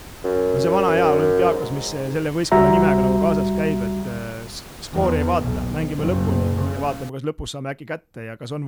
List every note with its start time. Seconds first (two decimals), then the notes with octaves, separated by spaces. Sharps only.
0.24 F#2
1.51 G#2
2.52 C#2 G3 F#4 E5 A#5
4.94 E2
5.41 B1
5.95 F#1
6.57 C#3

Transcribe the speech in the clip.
no see vana hea olümpiaakos, mis selle võistkonna nimega nagu kaasas käib, et skoori ei vaata, mängime lõpuni ja vaatame, kas lõpus saame äkki kätte ja kas on